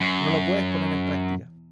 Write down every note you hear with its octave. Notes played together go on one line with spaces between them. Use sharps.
F#2